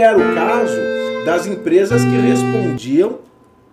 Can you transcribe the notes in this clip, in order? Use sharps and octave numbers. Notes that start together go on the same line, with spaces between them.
F3 A#3 A4
C5
B2 G4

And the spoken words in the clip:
era o caso das empresas que respondiam